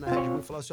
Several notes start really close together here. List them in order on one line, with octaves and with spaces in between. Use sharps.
F4 C4 C#5